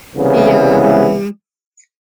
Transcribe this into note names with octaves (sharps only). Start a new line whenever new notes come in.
C2 C#3 E3 B3